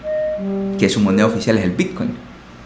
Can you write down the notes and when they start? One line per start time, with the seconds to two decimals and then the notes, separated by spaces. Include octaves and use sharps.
0.04 D#5
0.36 G3
1.07 A#4
1.27 A#3